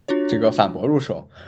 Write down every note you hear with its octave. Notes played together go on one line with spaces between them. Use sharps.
D4 F4 F#4 C#5